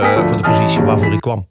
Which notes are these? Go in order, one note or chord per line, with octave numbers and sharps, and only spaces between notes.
A#3 A#4 G5 G#5 D#6 B6
D2 F3 A3 D4
A1 E3 D#5 A5 D#6 F6
A#1 D#2
E3 B6